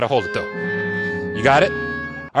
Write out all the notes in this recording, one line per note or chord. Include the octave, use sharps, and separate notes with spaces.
G#3 C5
G#2 F3 F#3 B3 G#4 A5
F#2
D#2 C#3 C#5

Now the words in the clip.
to hold it though. You got it? All